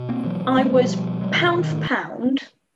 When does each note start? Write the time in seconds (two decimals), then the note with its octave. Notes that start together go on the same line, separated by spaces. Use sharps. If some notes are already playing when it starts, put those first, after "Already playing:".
Already playing: B2
0.09 A#3 C4
0.25 E3 F#3
0.57 G3 A3
0.73 B2 F3 G3
1.21 F#3 G#3
1.34 D#3
1.46 D3
1.58 D#3
1.70 A2